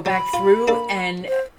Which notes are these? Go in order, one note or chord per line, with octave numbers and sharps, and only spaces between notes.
F#3 B5
F4
A#3 D4 A4
C5